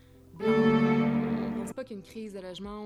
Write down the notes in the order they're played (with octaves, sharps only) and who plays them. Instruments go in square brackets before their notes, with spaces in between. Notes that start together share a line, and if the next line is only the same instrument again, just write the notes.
[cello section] D2 D3 G3 A3 A#3 A4